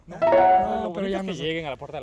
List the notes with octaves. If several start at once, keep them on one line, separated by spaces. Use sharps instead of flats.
E5
A#5
C#5
F#5